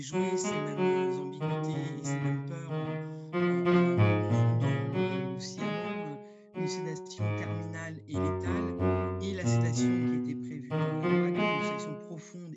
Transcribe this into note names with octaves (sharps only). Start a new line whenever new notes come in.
F#3
G#3
F#3
D#3
C#3
C#3
D#3
F3
F3
G#2
A#2
C#3
F#3
G#3
F#3
G#2
F#2
F2
F#2
A#2
B2
D#3
F3
G#3